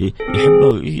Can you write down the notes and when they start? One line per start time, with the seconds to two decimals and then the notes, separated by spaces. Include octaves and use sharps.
0.20 A4
0.28 C4
0.36 G#4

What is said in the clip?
يحبها